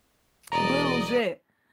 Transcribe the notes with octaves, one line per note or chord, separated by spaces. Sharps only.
E1 D5 D#5 A#5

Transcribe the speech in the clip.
был уже